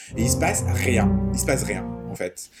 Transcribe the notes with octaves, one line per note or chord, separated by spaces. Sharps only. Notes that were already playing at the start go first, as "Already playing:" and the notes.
F1 A#1 D#2 C3 C4
F#2 B2
B1 G3
A#2 F3 A#3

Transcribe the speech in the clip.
Et il se passe rien. Il se passe rien, en fait.